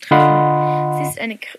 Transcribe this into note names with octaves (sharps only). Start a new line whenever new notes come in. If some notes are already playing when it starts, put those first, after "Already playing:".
D3 F4 D#5 F#5 B5 C6